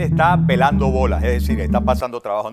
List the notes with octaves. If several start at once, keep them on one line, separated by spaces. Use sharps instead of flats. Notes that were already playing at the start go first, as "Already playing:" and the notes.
Already playing: E1 E2 C#3
E3
E3
F#3
D2 D3 G3
A3
G3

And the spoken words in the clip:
está pelando bolas, es decir, está pasando trabajo.